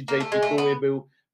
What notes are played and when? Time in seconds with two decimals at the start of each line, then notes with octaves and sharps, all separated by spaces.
0.08 A#3
0.20 A3
0.32 G#3
0.42 A3
0.58 B3